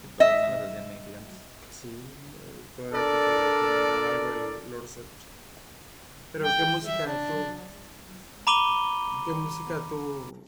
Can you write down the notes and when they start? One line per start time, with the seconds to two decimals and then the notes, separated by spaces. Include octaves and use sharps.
0.20 D#5 E5
2.93 D4 A4 A#4 D5
6.44 G5
6.84 E5
7.06 D4
8.47 A#5 B5 D6 D#7 F7 G7